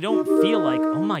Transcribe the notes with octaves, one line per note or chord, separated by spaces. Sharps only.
D#4 F#4
D#4 G4
A#4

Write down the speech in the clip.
don't feel like, oh my